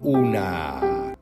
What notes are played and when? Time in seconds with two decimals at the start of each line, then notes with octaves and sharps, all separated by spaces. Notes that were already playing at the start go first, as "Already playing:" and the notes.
Already playing: C3 A3 C4
0.14 G4
0.82 G4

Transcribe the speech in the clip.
una